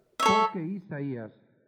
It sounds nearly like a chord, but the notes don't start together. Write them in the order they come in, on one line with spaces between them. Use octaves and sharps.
E5 C#5 A4